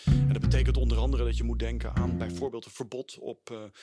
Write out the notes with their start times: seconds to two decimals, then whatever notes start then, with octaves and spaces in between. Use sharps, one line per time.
0.07 C#3 B3
0.44 A#1
1.97 F2